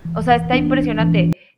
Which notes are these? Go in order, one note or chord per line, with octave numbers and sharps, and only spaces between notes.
E3
B3 D4
E3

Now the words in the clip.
O sea, está impresionante.